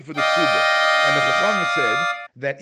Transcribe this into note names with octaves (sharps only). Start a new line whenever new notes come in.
D5 D#5 F5 G5 D#6